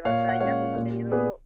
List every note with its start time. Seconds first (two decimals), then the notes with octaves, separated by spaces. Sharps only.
0.05 A#2 C#5 F5
0.29 F#5
0.40 G#3 C#4 C#5 F5
0.76 A#2
1.11 B3 G#4 B4